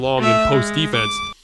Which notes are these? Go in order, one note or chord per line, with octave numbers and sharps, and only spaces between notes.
A3 E5
G#3
D6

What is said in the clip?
long in post defense.